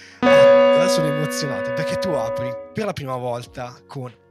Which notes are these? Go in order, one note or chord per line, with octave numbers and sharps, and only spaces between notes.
B3 C#5